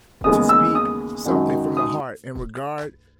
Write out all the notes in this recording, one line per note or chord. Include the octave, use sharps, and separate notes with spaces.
D#2 C#3 E3 G#3 B3 D#6
E6
D#6
G#1 F#2 D#3 F#3
D#6